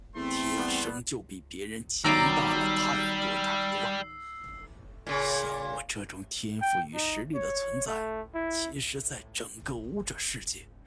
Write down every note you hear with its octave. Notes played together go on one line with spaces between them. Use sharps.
E2 A3 C4 C6
G3 B3 D5
D#3 F#3 G3 B3 A#5 D6 E6 C7
A#2 C#3
G5
D#4
C#5
A3
E4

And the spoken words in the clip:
天生就比别人强大了太多太多。像我这种天赋与实力的存在，其实在整个武者世界